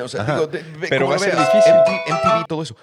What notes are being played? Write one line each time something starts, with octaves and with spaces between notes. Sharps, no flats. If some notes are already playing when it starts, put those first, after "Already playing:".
C5 E5 F#5
B4 C#6
G4 E5
A3 C#6 D6 E6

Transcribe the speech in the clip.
O sea, digo, de- ve pero va a ser veas, difícil. MTV, MTV, todo eso.